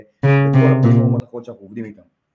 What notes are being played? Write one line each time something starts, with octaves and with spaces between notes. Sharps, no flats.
C#3
C3
A#2